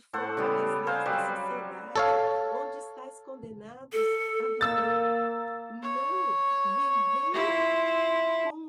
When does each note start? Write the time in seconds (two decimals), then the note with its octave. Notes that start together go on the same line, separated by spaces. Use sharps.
0.13 A2 A4 C5 F#5
0.37 C#3 G3 B3
0.87 G#4 C5 F5 A#5
1.06 F#3 G3 C4 B4
1.96 A4 C#5 F5
3.92 A4
4.61 A#3 E6 A6
5.82 C#5
7.34 E4 F4